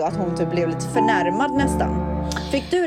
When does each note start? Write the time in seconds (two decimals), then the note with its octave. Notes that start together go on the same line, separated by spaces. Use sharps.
0.10 C2 E3
0.94 D4 F#4 A5
1.56 D2 F3